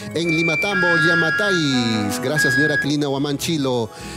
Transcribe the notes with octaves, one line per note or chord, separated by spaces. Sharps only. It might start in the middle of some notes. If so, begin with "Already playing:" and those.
D7
F6 G#6
B3
G#6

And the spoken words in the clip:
en Limatambo, Yamatais. Gracias, señora Aquilina Huamanchilo.